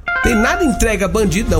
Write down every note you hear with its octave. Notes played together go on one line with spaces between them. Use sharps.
F5
C5
F#5
F5